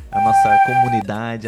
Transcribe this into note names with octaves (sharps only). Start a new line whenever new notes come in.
G5